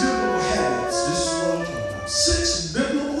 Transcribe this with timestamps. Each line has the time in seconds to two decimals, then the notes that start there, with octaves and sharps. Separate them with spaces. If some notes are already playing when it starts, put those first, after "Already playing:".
Already playing: F#4
0.22 B4
0.56 F#4
0.84 D5
0.91 F4 C#5
1.26 E4
1.60 D5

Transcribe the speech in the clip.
biblical habits. This is what I'm talking about. Six biblical